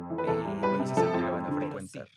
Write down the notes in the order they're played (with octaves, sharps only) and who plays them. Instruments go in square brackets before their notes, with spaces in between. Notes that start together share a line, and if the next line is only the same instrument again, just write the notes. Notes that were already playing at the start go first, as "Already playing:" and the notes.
Already playing: [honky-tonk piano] F2
E3
B4
E2 A4
G3
G3 B4
C3
F3 A4
F2
F2
D3